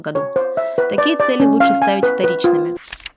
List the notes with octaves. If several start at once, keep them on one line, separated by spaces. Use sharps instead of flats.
C#5
C5
E5
B4
D5
D5
C#4
F5
G#5
B4
B4
F4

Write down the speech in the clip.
году. Такие цели лучше ставить вторичными.